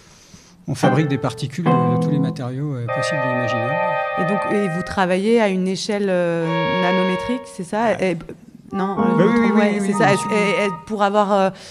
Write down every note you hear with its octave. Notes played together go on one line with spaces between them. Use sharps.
D#3 G3 D4 C5 G5
A4
G#2 E3 B3 F#4 C5
C5 D5 D#5 G5 A5 D#6
A#4 C#5
G4
G#3 A#3 A#4 C#6
A#5 D#6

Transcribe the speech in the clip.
on, fabrique des particules de, de tous les matériaux euh, possibles et imaginables. Et donc, et vous travaillez à une échelle euh, nanométrique, c'est ça? Et, non, bah oui, oui, oui, c'est ça. Et, et, pour avoir euh,